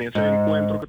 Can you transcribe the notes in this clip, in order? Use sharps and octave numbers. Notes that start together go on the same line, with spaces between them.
G#2